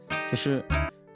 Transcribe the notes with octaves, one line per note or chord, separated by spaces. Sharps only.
D#4 G4 D#5
D2 C#4 D#4 E4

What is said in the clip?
就是。